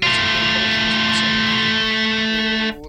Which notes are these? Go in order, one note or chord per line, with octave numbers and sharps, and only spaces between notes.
A3 F4